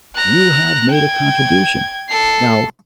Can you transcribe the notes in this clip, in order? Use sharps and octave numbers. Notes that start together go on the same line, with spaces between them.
A#5 F#6
G5 G#6
A4 C7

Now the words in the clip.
you have made a contribution. Now,